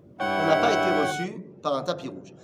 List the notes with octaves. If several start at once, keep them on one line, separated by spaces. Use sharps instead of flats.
G2 E4 C#5 F#5 G5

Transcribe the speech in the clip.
on n'a pas été reçu par un tapis rouge?